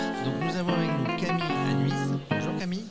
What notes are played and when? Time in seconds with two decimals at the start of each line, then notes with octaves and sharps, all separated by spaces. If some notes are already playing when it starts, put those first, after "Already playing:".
Already playing: F3 A3 C#4
0.14 G4
0.41 F#4
0.68 E3 A3 C4 D#4
0.89 E4
1.05 E4
1.09 F4
1.29 F#4
1.41 F4
1.49 C#3 F#3 A#3 C#4 F#4
1.91 G#4
2.31 D#3 G#3 B3 D#4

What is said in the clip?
Donc nous avons avec nous Camille Anuise. Bonjour Camille.